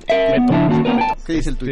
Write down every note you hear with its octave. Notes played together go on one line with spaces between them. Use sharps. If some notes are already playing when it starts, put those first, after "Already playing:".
A#4 E5
B3
C#3 F3 D4 E4 E5 A5
D#3 A#3 C#4 F#4 A5
A#3 B3 D4 A#4 B4
G5 A5